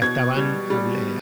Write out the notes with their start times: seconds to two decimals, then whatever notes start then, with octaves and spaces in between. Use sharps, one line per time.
0.02 B2 G#6
0.36 G3
0.70 G3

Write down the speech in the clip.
estaban eh,